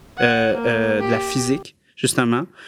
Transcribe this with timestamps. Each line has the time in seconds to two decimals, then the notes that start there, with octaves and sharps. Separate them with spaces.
0.17 F#5
0.53 A#3
1.00 G4